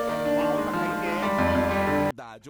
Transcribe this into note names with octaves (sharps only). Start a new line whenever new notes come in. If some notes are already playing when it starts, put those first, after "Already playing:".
Already playing: A#3 D5
D#3
D4
D#3
G#3
F3
F3
G#3
G3 D5
F2
F2
G3
D3